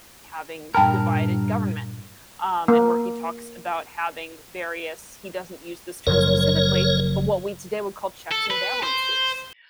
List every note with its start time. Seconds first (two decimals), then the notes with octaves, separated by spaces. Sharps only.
0.75 G2 A#2 A#4 G5 A5 B5
2.68 A#3
6.07 F#1 F#2 F3 A#4 C#5
8.31 A4
8.50 B4
8.83 C5